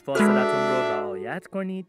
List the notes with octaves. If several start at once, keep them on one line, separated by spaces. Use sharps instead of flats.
G#3 D4 F#4 A4 B4 E5 F6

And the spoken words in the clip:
فاصلتون رو رعایت کنید